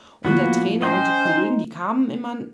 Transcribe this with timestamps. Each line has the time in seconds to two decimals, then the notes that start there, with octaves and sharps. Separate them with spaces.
0.25 A2 F3 A#3 B3 F#4
0.82 C#4 C5 D#5 G5
1.25 D#4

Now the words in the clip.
Und der Trainer und die Kollegen, die kamen immer